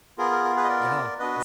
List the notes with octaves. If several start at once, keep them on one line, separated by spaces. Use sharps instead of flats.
B3 F4 G#4 A#4
A#4
A#4
G#4 B4
D#5
A#4 D5
B3 D4 F#4 B4 D#5